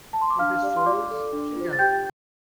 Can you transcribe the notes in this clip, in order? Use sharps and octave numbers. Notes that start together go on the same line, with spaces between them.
A5
C6
D6
D4 F5 F6
G4 D5
C6
F4 D5 D6
A4 D5
D4
F4 C5
A6
G4 G5 G6